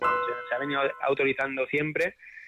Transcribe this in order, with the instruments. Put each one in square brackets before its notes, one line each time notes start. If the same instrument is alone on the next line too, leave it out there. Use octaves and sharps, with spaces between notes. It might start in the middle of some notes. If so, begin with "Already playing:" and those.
[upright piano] B4 C6 E6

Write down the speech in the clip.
Cuando se, ha venido autorizando siempre,